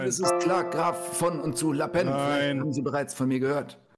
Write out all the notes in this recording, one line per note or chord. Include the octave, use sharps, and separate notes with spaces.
F3 E5 D6